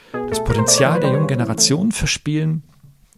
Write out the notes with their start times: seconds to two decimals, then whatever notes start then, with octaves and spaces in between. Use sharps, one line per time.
0.14 B2 G#4
0.32 A3 A4
0.50 B2 A#4
0.59 C5
0.68 A3 D5
0.78 C#5
0.86 E3 C5
0.95 B4
1.04 G3 C5
1.14 C#5
1.22 C#3
1.40 E3
1.58 A3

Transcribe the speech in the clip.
das Potenzial der jungen Generation verspielen.